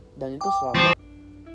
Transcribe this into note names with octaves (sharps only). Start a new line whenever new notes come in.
G5 D6
E3 F3 G3 C4 C#6